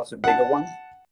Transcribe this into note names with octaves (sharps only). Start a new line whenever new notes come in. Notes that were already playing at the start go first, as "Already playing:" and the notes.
F#5 A5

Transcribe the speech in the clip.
as a bigger one.